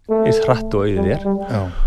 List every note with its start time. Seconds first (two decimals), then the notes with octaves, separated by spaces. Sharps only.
0.10 A3
0.96 G3
1.25 G3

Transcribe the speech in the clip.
eins hratt og auðið Já.